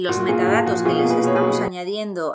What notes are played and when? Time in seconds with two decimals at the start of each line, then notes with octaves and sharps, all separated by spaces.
0.09 A#2 F#4
0.20 F#4
0.28 A#3 F4 G#4
0.47 A#2 F#4
0.66 F3 F#4
0.85 B2 F4 G#4
1.04 A#3
1.10 G#4 B4
1.23 B2 C#5
1.35 G#4 B4
1.42 F#3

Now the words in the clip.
los metadatos que les estamos añadiendo